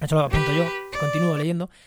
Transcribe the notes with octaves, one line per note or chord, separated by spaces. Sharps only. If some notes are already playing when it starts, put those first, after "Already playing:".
G4 B4
D5